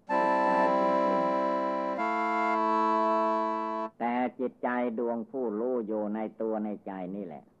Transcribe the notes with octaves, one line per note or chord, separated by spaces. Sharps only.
G3 C4 E4 A5
A3 E4 F5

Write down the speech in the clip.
จิตใจจริง ๆแต่จิตใจดวงผู้รู้อยู่ในตัวในใจนี่แหละ